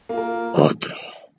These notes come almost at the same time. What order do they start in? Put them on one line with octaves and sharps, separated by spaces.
A#3 F4 A#4